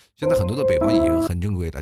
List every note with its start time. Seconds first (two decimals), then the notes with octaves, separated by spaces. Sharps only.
0.23 C5
0.81 E4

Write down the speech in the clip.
现在很多的北方已经很正规了。